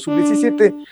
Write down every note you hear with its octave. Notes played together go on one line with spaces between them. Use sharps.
D4